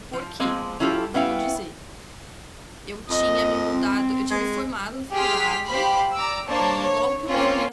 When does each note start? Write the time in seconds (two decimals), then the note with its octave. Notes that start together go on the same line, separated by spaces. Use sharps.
0.13 F3
0.40 F3 G#3 A#3 C4
0.80 C#4 E4 F4 G4 A4
1.14 B3 C#4 E4 E5 F5 G5
3.09 F2 D#5
3.71 C4
4.30 G#3
5.12 G4 G#4 C6 F6 B6
5.67 G4 C5 F5 B5
6.14 D5 A#5 D6 E6
6.48 A#3 D4 C5 C#5 A5
6.82 C#5
7.28 A#3 C4 C#4 F4